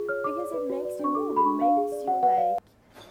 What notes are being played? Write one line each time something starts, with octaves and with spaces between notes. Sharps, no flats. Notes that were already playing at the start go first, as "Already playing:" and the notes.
Already playing: F4 G#4
C#5 F6
G#4 D6
D5
B4
F#4
D5
D4 C#6
A4 D6
F#4
B5
D4 C#6
D4 F5
G#4
D5
F#4 F#5
B4 F#5
D5 F5